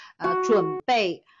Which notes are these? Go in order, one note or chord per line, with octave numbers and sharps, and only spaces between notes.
F#4